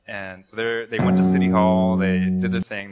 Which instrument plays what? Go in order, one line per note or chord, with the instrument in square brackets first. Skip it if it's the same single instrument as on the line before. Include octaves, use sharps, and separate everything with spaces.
[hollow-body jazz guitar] C#2 F#2